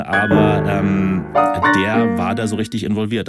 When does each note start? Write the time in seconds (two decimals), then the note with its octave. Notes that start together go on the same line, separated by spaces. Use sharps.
0.13 F#6 G#6
0.31 G#1 D#2 A4
1.35 D5 F5 F#5 A#5 D#6
1.62 A#5 C6 C#6 F#6 A6 A#6
1.94 A#3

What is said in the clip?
Aber ähm, der war da so richtig involviert.